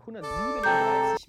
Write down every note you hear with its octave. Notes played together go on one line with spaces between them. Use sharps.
A4 D5
C3 G#3 A4 G5 A#5 G6